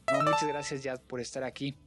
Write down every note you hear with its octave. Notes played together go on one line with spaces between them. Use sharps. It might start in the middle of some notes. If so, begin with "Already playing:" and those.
E5
D#5
E6
D5
A5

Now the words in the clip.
No, muchas gracias ya por estar aquí.